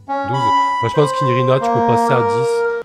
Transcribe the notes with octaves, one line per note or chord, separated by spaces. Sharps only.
C#4
B5
C5
A#3
A#4